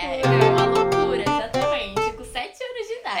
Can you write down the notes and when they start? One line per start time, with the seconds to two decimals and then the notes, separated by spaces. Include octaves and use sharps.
0.23 C3 F3 A#3 G4
0.41 A4
0.58 G4
0.75 A4
0.92 G4
1.26 D4
1.54 C4
1.61 D4
1.96 A4